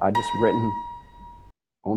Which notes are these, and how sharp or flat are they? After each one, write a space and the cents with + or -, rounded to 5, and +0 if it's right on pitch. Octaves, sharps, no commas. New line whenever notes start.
A#5 +40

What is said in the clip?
I'd just written all